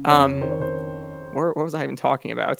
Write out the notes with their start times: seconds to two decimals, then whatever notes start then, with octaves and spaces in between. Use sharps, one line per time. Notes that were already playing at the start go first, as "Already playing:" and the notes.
Already playing: C#3
0.11 F2 C#5
0.41 D#3 C5
0.51 C#5
0.61 C5